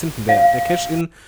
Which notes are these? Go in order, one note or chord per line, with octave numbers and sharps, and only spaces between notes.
F5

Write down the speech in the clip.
hinten. Der, der Cash-In,